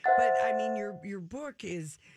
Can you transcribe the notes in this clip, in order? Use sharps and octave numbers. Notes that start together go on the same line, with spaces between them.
C5 E5 F#5 A6